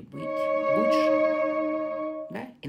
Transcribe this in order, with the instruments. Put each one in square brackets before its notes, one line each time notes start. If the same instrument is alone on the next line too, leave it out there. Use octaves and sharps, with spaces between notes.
[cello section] D#4 C#5